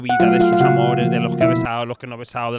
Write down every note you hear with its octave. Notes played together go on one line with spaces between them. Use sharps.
F#5
F#3 A3 F4 F5
F4 F5
F5
C#3 F#4 F#5
F3 A#3
B2 E4 E5